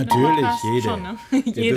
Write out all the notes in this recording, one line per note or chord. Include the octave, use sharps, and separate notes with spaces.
A#5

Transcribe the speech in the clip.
Natürlich, jede. Schon, ne? Wir jede.